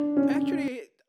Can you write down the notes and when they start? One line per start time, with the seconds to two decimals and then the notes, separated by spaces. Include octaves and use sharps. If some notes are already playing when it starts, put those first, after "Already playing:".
Already playing: D4
0.17 C#4